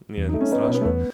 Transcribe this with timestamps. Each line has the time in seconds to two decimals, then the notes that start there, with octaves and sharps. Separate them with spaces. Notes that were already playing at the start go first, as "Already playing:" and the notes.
0.17 E2
0.29 D#4
0.34 A3
0.41 C#4
0.52 B3 D#4
0.63 B3
0.68 B2
0.74 B3
0.81 A3
0.85 E2 B3